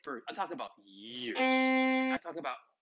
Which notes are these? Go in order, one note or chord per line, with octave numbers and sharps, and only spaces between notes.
C4